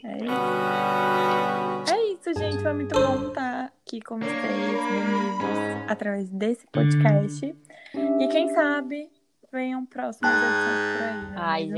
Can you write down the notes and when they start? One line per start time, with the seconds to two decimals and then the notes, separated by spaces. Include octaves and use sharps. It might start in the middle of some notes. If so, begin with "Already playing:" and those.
0.28 B2 D3 G3 B3 C#4 F#4
2.36 G2 G#4 A5
2.94 D3 A4 C5
4.22 A#3 D4 C#5
4.74 B5
5.40 G#2 C#4
6.75 D3
7.94 C#4 D4 G4 E5
10.23 G#2 G5 A5 F#6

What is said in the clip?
É isso. É isso, gente. Foi muito bom estar aqui com vocês, reunidos através desse podcast. E quem sabe venham próximas edições por aí. Não é Ai, mesmo?